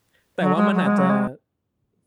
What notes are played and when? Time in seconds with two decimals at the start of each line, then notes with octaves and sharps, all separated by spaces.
0.40 F#3
0.57 G#3
0.74 F#3
0.86 G#3
0.98 F#3
1.10 G#3